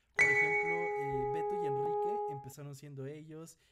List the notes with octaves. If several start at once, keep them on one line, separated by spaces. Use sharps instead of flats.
G#4 B6 C#7